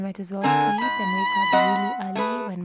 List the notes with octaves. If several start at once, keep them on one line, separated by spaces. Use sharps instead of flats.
D3 C4 A#4 G#5
G#2 B5
C4 D#5 F#5
A3 G#4 B4